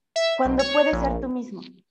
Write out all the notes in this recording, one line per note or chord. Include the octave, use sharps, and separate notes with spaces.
E5
B1
C#5
A#1